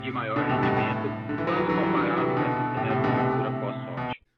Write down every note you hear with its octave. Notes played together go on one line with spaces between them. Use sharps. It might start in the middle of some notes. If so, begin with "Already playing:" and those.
Already playing: A2 C3
B2 D3
A2 C3
G2 B2
A2
D3
E3
F#3
E3 G3
D3 F#3
E3 G3
D3 F#3
C3 E3
B2 D3
A2 C3
A2 C3
B2 D3
A2 C3
B2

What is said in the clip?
de maior rendimento quando comparado com essa semeadura pós-soja.